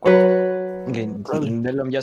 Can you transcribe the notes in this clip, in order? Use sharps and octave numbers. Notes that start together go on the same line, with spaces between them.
F#3 B4